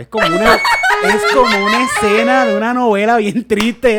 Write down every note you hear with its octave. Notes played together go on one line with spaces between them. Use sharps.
E5
C#7
G#4
C6
G#4
C#5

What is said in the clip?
Es como una, es como una escena de una novela bien triste.